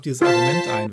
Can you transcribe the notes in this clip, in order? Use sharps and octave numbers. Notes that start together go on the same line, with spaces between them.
F4 C5 A5 B6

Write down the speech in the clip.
dieses Argument ein,